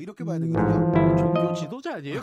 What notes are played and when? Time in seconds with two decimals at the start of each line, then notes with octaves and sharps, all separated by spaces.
0.20 E3
0.55 A1 G#2 F3
0.94 G1 E4
1.36 D#5